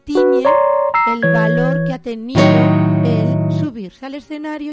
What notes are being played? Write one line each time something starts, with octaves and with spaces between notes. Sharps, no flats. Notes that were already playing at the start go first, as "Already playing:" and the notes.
F#4 B4
C#5 D5 A#5 C6
A#5 E6 C7
E3 C#5 G#6
A2 D#3 F#3 C4 D#4 C#5